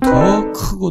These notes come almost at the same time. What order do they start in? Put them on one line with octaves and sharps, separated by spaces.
C4 B4 D#4 D5 A4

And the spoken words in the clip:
더 크고